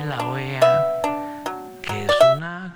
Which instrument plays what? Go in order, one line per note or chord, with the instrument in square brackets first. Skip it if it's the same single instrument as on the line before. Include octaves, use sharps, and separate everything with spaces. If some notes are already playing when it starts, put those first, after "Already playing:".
Already playing: [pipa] D3 B3
D4
B3 E5
D4
F#3
F#3
D5
E5